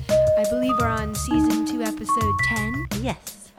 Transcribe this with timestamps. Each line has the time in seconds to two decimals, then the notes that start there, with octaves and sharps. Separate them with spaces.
0.10 D#5
0.69 D#6
1.31 D#4
2.09 C#6
2.39 B6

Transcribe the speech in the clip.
I believe we're on season two, episode 10 Yes.